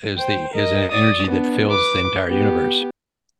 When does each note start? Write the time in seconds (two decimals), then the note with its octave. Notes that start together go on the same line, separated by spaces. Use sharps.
0.18 C5 G5
0.53 A#4 D#5
0.92 D5 D#6
1.27 B3 D4
1.69 B4 D6
2.28 B3 G4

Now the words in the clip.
is the is an energy that fills the entire universe.